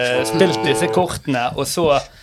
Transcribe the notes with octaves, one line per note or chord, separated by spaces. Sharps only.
A2